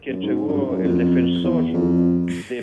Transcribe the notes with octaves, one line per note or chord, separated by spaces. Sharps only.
F#2
G#2
F#2
G2
F#2
F2
E2
F2